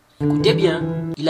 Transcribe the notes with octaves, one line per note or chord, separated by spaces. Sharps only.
D3
E3
F3
E3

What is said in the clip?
écoutez bien il